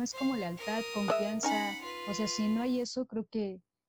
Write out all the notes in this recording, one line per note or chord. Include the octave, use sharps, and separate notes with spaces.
C5 F5
A#4 D#6
G#3 D5 E5
C#4 D#4 F#5 G#5 B5
F4 B4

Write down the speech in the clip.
Es como lealtad, confianza, o sea, si no hay eso, creo que